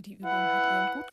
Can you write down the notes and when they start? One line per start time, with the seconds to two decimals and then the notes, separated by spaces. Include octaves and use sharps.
0.23 E4 B4 F#5